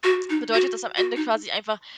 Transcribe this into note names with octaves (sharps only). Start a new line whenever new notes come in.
F#4
D#4
F#4
F#4
D#4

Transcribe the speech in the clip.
bedeutet das am Ende quasi einfach,